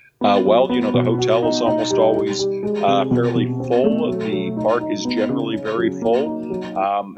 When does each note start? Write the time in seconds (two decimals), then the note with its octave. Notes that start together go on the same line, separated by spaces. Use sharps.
0.21 B3
0.45 F#3
0.70 B3
0.94 B2
1.18 F#4
1.42 D#4
1.66 D#4
1.90 G3
2.14 G3
2.39 G3
2.63 G#3
2.87 C3
3.11 B2
3.35 B2
3.60 C4
3.84 A3
4.08 F#3
4.32 F#3
4.57 D#4
4.81 D#4
5.05 B3
5.29 C#3
5.53 C#4
5.78 F#3
6.02 A#3
6.26 D#4
6.50 F#3